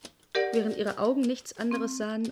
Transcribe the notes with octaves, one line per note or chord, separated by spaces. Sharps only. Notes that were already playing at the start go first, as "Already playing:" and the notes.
G4 A#4 D5 F#5
C4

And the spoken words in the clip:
während ihre Augen nichts anderes sahen